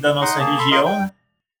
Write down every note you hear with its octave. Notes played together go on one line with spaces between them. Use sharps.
D#4 D#5 F#5 C6
A#3 G#4 A5
A4 B5 C6
F4 A#4 D#5 C6
G5